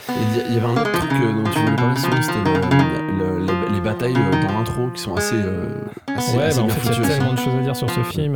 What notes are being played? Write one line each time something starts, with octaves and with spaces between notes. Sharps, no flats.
B3
A#3
G#3
F3
D#3
C#3
F3
D#3
C#3
B2
C#3
F3
D#3
F3
D#3
C#3
B2
C#3
D#3
F3
C#3
D#3
F3
G#3
C#4
B3
A#3
C#4
B3
B3
F3